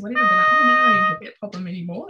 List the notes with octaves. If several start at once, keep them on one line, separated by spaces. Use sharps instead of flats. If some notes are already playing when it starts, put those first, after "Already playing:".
D#5